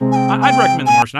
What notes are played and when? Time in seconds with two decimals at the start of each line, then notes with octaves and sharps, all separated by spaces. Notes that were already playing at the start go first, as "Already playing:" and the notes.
Already playing: C3 G#3 C4
0.11 G#5
0.16 G5
0.41 G#5
0.46 G5
0.86 G#5